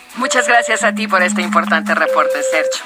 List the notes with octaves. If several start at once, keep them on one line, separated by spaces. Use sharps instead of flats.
D5
G#3
G#3
C5
C5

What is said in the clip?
Muchas gracias a ti por este importante reporte, Serge.